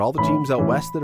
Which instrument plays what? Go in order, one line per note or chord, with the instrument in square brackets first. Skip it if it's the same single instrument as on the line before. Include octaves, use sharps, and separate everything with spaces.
[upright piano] A2 E3 C#4 B5
A2 E3 C#4